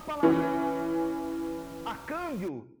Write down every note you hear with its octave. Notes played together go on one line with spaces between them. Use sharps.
E3 C#4